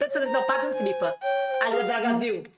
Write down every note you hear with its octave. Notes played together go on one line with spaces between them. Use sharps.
C#5
C5 A#5
G#5
C#5 G5
C#5
C5
G#4 F5
A#3